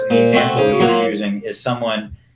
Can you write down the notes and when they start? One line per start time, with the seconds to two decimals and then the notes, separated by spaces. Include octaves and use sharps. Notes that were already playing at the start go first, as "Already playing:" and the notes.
Already playing: C5
0.10 A#2
0.33 A3 C4 F#4
0.57 C#3 C5
0.72 F#4
0.80 F#3 A#3
0.87 F4